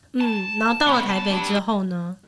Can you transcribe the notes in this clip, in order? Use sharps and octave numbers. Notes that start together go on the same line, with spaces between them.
A5
C#3 B3
A5
D4 G4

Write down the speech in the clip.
嗯，然后到了台北之后呢？